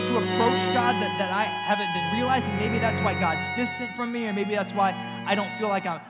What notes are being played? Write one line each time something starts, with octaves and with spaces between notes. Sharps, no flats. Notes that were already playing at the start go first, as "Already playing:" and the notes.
Already playing: G#2 F#3 B4 D#5
F#5 A#5
G#5 B5
G#5 B5
F#2 C#3 F3
F#5 A#5
A#2 F#3 F5 G#5
G#5 B5
F#5 A#5